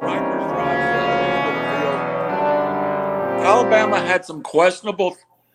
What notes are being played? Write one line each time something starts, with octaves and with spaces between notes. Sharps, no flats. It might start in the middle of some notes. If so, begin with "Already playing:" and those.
Already playing: E2 C3 D#3 G3 A#3 C#4
D2 C#3 F3 A#3 C#4
E2 B2 F#3
F#2 D3 G3 D4
A#2 G3 C4 G4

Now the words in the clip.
Rikers drives the other end of the field. Alabama had some questionable